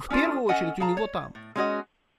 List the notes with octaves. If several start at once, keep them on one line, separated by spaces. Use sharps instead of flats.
C#4 D4 F4 A4
C#4 A4 D#5 F#5 G#5
G#4 F5 A5 A#5
C#5
A2
G#3 C#4 F#4 D#5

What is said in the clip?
В первую очередь у него там.